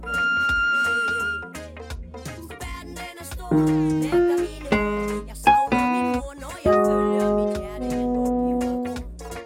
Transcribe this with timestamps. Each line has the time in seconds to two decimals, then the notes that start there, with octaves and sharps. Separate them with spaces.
0.10 F6
3.51 D#3
4.12 F4
4.72 G#3
5.47 G#5
5.72 B3
6.66 G#3 F#4 D#5
7.80 B3